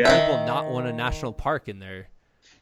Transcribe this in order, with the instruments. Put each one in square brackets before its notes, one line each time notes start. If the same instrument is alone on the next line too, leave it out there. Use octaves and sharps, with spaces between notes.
[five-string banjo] D#3 C4 E5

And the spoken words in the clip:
yeah? people not want a national park in their